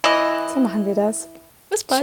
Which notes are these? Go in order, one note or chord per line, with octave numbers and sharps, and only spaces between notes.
E3 D#5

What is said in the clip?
So machen wir das. Bis bald.